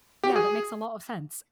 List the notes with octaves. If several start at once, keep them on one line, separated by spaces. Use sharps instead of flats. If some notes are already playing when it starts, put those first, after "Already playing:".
G4
F#4
G#4